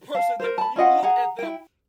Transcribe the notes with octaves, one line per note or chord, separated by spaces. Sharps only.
F5 A5
A#4 C5
A5 B5
C#4 F4 D#5 F#5
G#4 F#5 A#5
E4 G5